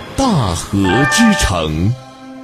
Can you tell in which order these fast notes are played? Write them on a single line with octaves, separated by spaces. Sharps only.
A5 G5 D5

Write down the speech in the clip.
大河之城，